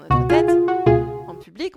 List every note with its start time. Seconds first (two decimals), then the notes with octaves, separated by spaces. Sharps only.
0.10 C#2 B2 F#4
0.29 F4 G#4
0.48 F4
0.68 F#4
0.86 C#2 B2 F4 G#4